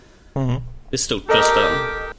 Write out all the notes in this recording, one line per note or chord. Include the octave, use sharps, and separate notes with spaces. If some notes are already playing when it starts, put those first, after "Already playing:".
G4 A4 A#4 D#5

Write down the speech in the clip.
Det är ett stort plus där.